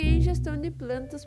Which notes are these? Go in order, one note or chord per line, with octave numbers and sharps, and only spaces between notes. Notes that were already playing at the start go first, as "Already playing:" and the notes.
C2 B2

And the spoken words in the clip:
a ingestão de plantas